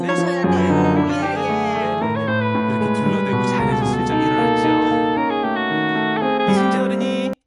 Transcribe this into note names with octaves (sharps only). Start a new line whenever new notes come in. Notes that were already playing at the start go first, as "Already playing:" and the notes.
Already playing: F3
C#5
F3
C#5
F#2 G#4
E4
D3 D#4
D#4
D4 E4
F4
D4 G4
G#4
A3
A3
A2 A#4
C#5
A2 C5
B4
A2
G#3
G3
B2
C#2 A#4
A4
B2 G#4
A4
D#4
A#3
D#4
A#3
C#4 A#4
G#4
A3 G4
F#4
D#3
A3
A4
C4 G#4
G#4
G3
G4
C4
C4